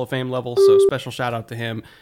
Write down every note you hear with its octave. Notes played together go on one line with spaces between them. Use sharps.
G4